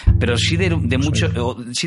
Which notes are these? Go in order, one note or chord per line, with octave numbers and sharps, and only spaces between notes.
E2 G#2